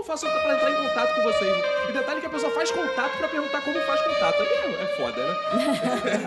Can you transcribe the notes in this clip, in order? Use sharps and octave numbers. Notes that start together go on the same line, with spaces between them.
D#5
D#5
D5
C5
A#4
C5
C#5
C#5
D#5
D5
C#5
D5
D#5
E5
D#5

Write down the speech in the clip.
eu faço pra entrar em contato com vocês, né? E detalhe que a pessoa faz contato pra perguntar como faz contato. Aí é, é foda, né?